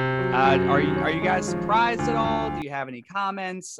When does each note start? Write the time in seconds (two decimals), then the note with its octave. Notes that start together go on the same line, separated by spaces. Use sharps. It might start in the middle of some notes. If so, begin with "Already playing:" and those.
Already playing: C3
0.19 F#3
0.44 F#2
0.71 D#3
0.96 C#4
1.22 G#3
1.48 F3
1.73 F3
1.99 D2
2.25 D2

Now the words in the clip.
Uh, are you are you guys surprised at all? Do you have any comments?